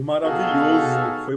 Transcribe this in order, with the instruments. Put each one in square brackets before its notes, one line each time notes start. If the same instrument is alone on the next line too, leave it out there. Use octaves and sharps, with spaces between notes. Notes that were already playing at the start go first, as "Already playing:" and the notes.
[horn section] B2 D#4 F#4 G#4 A4 F5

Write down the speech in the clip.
maravilhoso, foi